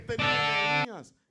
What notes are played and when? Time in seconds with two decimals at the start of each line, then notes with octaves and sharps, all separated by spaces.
0.19 D4 A4